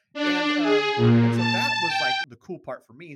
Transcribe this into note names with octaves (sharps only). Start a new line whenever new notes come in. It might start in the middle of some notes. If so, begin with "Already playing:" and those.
D4
G#4
A#2
A5
G5